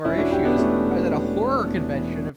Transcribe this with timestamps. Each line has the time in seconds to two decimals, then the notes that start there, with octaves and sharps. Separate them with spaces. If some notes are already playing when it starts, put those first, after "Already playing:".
0.05 E1 C#4 E4
0.18 D4 F#4
0.31 E2 E4 G4
0.45 B3 D4
0.58 E2 A3 C#4
0.85 E1
1.11 E1
1.39 E3
1.66 E2
1.92 E3